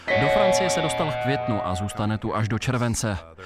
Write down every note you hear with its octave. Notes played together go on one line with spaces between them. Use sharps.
C#5 D#5 F#5 B6